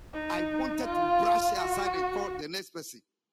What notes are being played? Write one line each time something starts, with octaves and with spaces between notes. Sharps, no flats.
D#4
F4
F#4